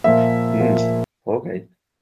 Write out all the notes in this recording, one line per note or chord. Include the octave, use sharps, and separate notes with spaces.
A#2 F3 A#3 E5
A#2 F3 A#3